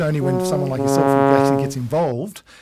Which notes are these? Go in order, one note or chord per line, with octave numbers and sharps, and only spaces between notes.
F#3
C#3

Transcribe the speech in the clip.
Yeah. only when someone like yourself who actually gets involved